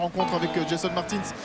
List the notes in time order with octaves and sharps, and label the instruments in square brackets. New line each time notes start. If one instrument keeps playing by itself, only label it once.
[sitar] D#2 A4 C#5 [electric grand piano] B3 [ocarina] G5 [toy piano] A5
[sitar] D#3 F3 A3
[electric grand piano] B1 D7 [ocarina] E5
[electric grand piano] G#1 [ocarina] G#5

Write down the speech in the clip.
rencontre avec euh, Jason Martins